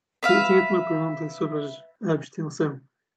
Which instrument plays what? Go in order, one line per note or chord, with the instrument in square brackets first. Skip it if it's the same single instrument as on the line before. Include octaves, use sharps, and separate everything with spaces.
[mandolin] B4 E5 F5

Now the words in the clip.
Eu tinha uma pergunta sobre a abstenção.